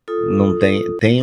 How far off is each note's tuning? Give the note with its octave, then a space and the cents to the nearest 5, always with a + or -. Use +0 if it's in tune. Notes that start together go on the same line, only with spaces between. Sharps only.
F4 -15 A4 +0 D#6 +0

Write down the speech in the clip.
não tem, tem